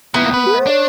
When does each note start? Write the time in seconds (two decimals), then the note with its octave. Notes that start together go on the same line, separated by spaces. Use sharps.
0.14 D#3 B3 E4
0.30 C2 B4
0.67 D4